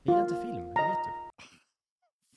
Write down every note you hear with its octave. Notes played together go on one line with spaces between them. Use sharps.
F4
D#5 A#5